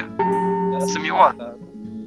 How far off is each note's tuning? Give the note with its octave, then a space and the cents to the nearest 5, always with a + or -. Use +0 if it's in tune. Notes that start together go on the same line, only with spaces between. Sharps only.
F#3 -35 G4 +20 A#5 -45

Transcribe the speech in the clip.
休み終わった。